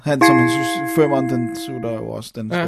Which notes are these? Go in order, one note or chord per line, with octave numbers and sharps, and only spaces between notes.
E4 F5 G#6 C7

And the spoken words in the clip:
Han, som han synes, femmeren, den sutter jo også, den Ja.